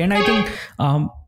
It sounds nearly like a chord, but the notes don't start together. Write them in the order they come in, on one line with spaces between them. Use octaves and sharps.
G#4 C#5 G5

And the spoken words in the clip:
And i think um,